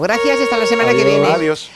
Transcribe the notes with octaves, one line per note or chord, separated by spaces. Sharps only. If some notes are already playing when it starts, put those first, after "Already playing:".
A#4 C#5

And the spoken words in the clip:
Gracias y hasta la semana que Adiós. viene. Adiós.